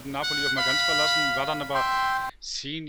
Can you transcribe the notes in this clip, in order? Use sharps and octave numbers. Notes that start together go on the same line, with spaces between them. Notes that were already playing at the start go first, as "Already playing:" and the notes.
F#5
F5 B5
E5 G5 C6